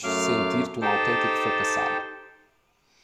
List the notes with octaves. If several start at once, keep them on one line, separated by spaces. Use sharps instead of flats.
F#2 F#3 A3 F5 D6 F6
D#4 G4 A4 C5 G5 A5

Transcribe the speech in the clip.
sentir-te um autêntico fracassado.